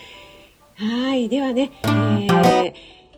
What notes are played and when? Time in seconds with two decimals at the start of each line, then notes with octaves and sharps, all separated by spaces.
1.84 A2 D4
2.29 F3 G4
2.43 B3 D#4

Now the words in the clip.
はい。ではね、えー、